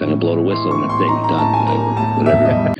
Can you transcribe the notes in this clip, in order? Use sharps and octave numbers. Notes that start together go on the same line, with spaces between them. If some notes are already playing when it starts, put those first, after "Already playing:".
Already playing: F2 A2 C#6
G#3
E3 C6
C#6
A2
C6
D#4 A#5
A#5
A2 A5
G#5
A#3 A#5
A2 A5
E2 E5
D#5
G3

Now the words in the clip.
I'm gonna blow the whistle, and that's it. You're done. You know, whatever,